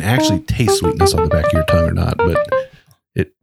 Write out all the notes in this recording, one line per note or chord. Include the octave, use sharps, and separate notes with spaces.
D#4
G4
A4
G4
A4
D5
D5
D#5
D5
A#4
D5
C5